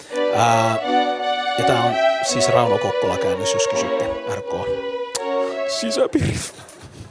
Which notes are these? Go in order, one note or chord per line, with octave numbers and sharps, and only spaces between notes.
B3 D4 G4 B4 D5
C#5 E5
B3 D4 F#4 D5 F#5
D5 F#5
C#4 F#4
E5 G5
B3 F#4 C#5 E5
B4 D5
C#4 G4
A#4 C#5
A#3 C#4 E4 G4
B4
C#4 G4 B4
C#4 F#4 A#4 C#5
C#5 E5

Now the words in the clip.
Ää, ja tämä on siis Rauno Kokkola käännös, jos kysytte RK. Sisäpiiri.